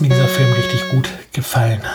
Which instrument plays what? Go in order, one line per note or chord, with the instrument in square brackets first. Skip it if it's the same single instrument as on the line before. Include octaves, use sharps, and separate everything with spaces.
[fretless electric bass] F#3 [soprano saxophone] C#5